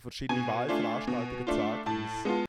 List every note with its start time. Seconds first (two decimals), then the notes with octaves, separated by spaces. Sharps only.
0.29 B2 G#5
0.68 A3 D4 F4
1.07 B2
1.47 A3 D4 F4
1.86 A2 A5
2.25 G#3 B3 F4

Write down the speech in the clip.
verschiedene Wahlveranstaltungen gezeigt. Und es